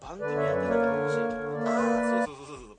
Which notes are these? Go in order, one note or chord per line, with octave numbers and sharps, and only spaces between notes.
D3 B4 D5
C#5 E5
F#2
B4 D5
A#3
A#4 C#5
D3
A#3
D3
A#3 D5
E5
A#3 B4 D5
A#3